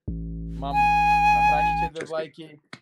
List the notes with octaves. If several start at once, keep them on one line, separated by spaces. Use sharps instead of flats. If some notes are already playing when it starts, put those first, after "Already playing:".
A1
G#5